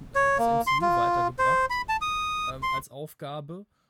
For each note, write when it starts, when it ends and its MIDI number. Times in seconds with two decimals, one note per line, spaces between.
0.15 0.38 73
0.38 0.61 58
0.67 0.78 84
0.81 1.28 65
1.39 1.66 72
1.70 1.82 83
1.89 1.97 81
2.01 2.50 87
2.63 2.78 84